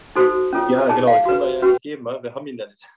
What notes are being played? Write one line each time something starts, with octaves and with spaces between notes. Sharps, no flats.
D#4 F#4 A4 C5
C#4 F4 A4 C#5
D#4 G#4 C#5 A5
F5
F#4 B4
C#4 F#4 B4